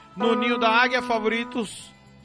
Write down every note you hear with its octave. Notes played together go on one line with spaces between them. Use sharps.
B3 B4